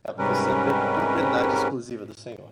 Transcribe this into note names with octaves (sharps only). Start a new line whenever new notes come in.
G#2 C3 G3 C#4 A#4 B4